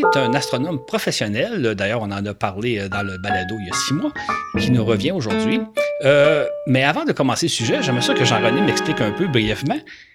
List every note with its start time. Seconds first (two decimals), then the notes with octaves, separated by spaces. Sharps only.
0.03 A4 B4 A5
2.92 F6
3.30 F#5 G#6
3.71 C#6 D#6 F6 G#6 C7
4.16 G#5 A#6
4.29 D6 D#6 A6 C#7 D7
4.54 G1 A2 A#3 A6 D#7 F7
5.30 A3
5.77 D5
6.24 D5
7.60 F#3 G#3 D#4 G#4 G#5